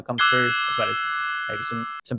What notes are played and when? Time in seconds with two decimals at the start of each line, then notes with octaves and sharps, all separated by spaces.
0.18 D6 E6 F#6 G#6 C7 G7